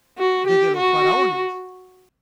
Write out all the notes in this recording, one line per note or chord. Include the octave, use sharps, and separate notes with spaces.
F#4
G4
F#4